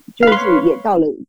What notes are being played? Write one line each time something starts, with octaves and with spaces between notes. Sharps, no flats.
B4 C#5 F5 C6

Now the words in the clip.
就是也到了。